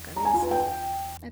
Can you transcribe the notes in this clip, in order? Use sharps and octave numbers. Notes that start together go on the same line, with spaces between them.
A#5
G#5
F4
B4
G5